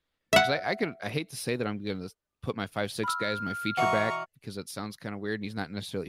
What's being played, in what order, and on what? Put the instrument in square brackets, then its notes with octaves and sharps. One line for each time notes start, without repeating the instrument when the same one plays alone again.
[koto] E5 F#5
[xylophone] B5 E6 [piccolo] F6
[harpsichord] B2 E3 [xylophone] F#5 [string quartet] A#5 C#6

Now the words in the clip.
Because I, I could I hate to say that I'm going to put my five six guys my feature back because it sounds kind of weird and he's not necessarily